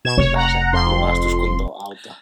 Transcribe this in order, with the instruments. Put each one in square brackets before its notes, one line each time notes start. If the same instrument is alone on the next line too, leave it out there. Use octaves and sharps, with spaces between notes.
[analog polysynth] B2 G#6 E7
[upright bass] F1 [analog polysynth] C#5
[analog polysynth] F#5 A#5
F2 C6